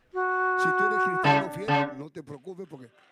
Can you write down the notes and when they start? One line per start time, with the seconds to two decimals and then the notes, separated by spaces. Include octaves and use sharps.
0.14 F#4
1.23 C#3 E4
1.47 D4
1.68 C#3 D4